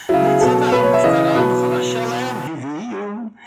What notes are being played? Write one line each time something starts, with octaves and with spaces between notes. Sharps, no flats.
C#3 F#3 E4
G#4
B2 F#3 A4
B2 F#3 B4
C#5
E5
C#3 E3 D#5
B2 F#3 B4